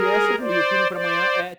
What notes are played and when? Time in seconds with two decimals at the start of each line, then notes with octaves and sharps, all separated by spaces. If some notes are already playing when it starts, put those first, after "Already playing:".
Already playing: G#4 A#4
0.40 C5 D5
0.92 C5 D5